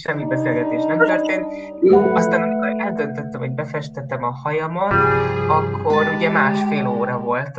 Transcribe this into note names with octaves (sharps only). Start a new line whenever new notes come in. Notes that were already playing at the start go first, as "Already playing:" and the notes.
G3 D4 D#4
A3 B4 F#5
G2 C3 F3 G3 G#4
G#3 G4 B4 A5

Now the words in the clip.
semmi beszélgetés nem történt. Aztán amikor eldöntöttem, hogy befestettem a hajamat, akkor ugye másfél óra volt